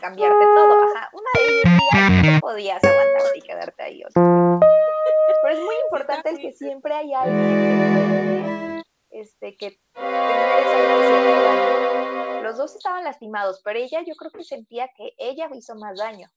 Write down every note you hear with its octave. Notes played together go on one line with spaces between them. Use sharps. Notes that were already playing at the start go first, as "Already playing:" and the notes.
G#4
A#4
F3
A#5
G3
F#2
D#3
C#5
F3
D#5
E3 G#3 F#4 D5
E4
C4 G4 B4 C#5 D#5 F5